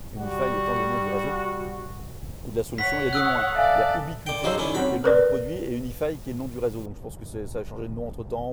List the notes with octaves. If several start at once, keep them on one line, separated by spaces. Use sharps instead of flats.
G3 F#4
C#5 F#5 B6
D#6 E6 F#6
A4 D5 E5 F5 G#5
D3 G5
C#3 F#3 D#4 G#4 C5 E6
D3 D#3 C#4 E4
F#3 C4 C#4 B5
A#4 B4 D5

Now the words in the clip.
Unify étant le nom du réseau ou de la solution. Il y a deux noms. Hein. Il y a Ubiquiti qui est le nom du produit, et Unify qui est le nom du réseau. Donc je pense que ça a changé de nom entre temps.